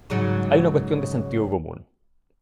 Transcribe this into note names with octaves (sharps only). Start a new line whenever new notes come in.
G#2 C#3 F#3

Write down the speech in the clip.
hay una cuestión de sentido común.